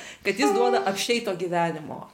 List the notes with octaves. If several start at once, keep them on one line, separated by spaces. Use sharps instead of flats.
G#4
G4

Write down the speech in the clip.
kad jis duoda apšeito gyvenimo.